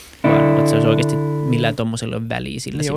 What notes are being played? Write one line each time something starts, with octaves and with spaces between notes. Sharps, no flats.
D3 D4 E4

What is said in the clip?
vaan että se olisi oikeasti millään tuommoisella ole väliä sillä niin, sivulla.